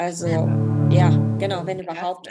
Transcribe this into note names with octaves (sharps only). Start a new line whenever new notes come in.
A2 D3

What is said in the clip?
Also, ja, ja genau, wenn überhaupt.